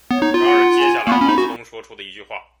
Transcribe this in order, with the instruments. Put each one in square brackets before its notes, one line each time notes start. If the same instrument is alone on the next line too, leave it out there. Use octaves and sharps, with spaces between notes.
[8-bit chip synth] B3 [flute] C#5
[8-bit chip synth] D#4
F4
[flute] F#5
G#5
[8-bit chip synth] A#3 [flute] C#6
[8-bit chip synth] B3 [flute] B5
[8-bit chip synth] C#4
D#4
F#4